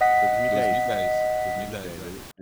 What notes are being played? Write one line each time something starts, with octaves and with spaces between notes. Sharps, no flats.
D#5 F#5 B6